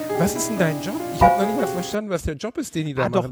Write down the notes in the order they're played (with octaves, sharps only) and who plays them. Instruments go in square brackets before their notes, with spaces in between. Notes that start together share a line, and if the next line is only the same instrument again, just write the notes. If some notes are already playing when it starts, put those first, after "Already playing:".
Already playing: [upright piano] D4 D#4
G#4
G4
E4
D4
F4
[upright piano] F#4 [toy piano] C5 F5 G#5 B5
[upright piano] G#4
F#4
G4